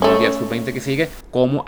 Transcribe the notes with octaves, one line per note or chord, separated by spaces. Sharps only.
A3 C#4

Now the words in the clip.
Mundial sub-20 que sigue como